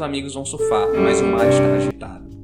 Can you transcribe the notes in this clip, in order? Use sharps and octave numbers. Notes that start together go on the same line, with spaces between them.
A4
F#2 G3
G2 C3 D5